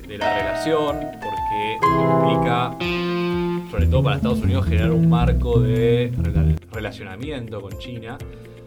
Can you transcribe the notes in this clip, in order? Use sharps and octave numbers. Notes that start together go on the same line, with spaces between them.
D#4 E5 F#5
A5
C3 E3 G#4 C6
F3
E2
C#3
A3
F#2
E2
E3
B1
B2
E2
D#2